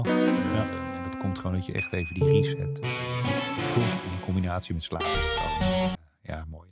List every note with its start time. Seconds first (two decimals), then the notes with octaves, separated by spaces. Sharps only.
0.05 F#3 B3 D#4
0.28 C4
1.78 D#7
2.21 C#3 A4
2.83 B2
3.24 B3 C#4
3.40 A4
3.59 D3 F3
3.80 F#3 E4
5.01 G4 F5
5.15 D1 A#4
5.37 A5
5.61 F#2 F#3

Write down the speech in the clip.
Dus, Ja. En dat komt gewoon dat je echt even die reset doet. Cool. En in combinatie met slaap is het gewoon ja, mooi.